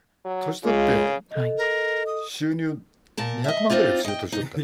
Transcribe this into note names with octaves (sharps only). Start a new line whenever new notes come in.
F#3
C#3 G#3 F4
A4 D#5
A#4
D#6
A#2 A#4 A5
D#5 E5
C4 C#4 D#4 F4 D5
D#5 G5
D#4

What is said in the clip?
年取ってはい。収入 200万ぐらいですよ年取ったら。